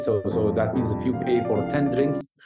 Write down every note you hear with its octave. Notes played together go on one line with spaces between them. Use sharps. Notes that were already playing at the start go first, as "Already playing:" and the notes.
Already playing: D5
F2 F3 A3
F2 C3 G3 D4 F4
C3 F3 A3 F5
G5
F5
D5
C2 C3 F3 A3 D4 F5
F5
F5
D5
C3 G3 F4 D5